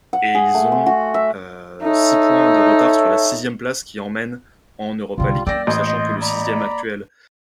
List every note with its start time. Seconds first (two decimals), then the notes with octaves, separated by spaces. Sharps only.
0.13 F#5
0.35 G#4
0.54 A3
0.72 C6
0.86 F#4
1.14 E5
1.82 D#4 A4 C#5 E5
5.18 C2 D3 G3 F4
5.47 A#3 D5 G5 E6 A#6
5.67 A1 D#5 C6 G6
6.22 D5 A#5 B5